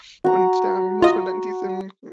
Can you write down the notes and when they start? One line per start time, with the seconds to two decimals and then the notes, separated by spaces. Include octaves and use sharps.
0.24 F#4 A#5
1.02 F4 D#5